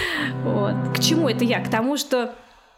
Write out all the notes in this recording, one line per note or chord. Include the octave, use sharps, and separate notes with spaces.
C3 E3 G3 B3 C4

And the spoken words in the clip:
Вот. К чему это я? К тому, что